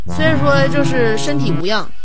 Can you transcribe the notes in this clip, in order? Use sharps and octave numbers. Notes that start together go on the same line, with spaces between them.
F2
C3
C#3
E3
E3
C#3
C#3
E3